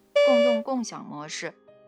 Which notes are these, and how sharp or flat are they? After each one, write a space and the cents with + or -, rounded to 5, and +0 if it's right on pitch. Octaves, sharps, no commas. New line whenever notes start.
D5 -30